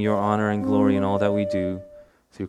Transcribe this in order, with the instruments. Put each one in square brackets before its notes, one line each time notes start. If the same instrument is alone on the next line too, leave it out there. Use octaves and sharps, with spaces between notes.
[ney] D5
F#5
C4
D5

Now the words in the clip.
your honor and glory in all that we do through